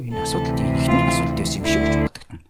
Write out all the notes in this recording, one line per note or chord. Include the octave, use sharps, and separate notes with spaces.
D2 C3 E3 A4
F4
D2 D3 E4